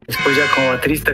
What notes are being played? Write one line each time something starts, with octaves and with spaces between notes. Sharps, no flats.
F#4 G#4 C5 F#5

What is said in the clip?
después ya como baterista.